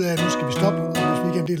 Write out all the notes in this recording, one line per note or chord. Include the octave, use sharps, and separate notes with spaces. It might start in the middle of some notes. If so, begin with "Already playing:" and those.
B3 D#4 F#4
E3
B3 D#4 F#4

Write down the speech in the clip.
af, at nu skal vi stoppe, og hvis vi ikke er en del